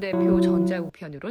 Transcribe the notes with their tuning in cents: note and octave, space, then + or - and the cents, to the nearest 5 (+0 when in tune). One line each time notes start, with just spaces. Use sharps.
F#3 +0 E4 +45